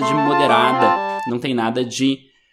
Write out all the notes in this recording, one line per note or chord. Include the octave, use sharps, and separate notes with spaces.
A3 C6
A5
F4
A5
A3 D6
C6
C4 F4
A5
G3